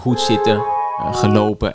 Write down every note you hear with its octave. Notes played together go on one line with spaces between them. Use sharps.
G#4 A4 C5
D#5 G#5 B5 C#6
F#4 D#5